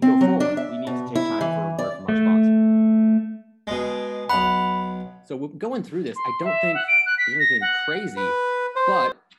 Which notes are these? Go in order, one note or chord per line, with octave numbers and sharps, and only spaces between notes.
C4
F#3
D4
E5
B2
E4
E3
D5
A3
B2 G#3
B1 F#5 B5
C6
E5
F#5
D7
F#6
B6
A#6
F#5
B4
C5